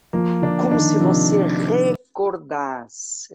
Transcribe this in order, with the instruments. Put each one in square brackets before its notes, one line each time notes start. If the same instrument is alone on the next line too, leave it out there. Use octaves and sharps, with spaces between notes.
[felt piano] F3 [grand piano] A#3
[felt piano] D3 [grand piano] D4
[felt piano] D#3 [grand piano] D4
[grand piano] C3 [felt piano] F3